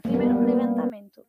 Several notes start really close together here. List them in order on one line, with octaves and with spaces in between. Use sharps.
A#3 G3 B3